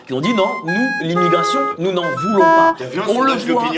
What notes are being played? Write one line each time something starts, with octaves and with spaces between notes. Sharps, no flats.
C6
G#5
G#4
C5
E6
E4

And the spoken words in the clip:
Qui ont dit non, nous, l'immigration, nous n'en voulons pas. Vu un on le voit.